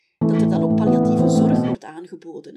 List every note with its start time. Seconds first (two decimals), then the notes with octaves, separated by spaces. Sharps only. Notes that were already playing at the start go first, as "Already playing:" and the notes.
0.21 E3 A3
0.38 A2
0.54 E3
0.70 A2
0.87 E3 B3
1.03 A2
1.19 E3 C4
1.35 A2
1.52 B2